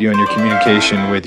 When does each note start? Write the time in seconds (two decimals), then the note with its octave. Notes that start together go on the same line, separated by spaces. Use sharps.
0.14 C5
0.26 D5
0.38 E5
0.50 A3 F5
0.65 C4 E4 A4
0.81 A3
0.96 C4 E4 A4